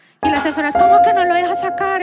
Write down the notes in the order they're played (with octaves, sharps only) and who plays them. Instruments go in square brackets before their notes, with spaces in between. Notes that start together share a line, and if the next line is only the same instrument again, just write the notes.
[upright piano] G#5
F5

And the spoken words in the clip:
Y las enfermeras, ¿cómo que no lo deja sacar?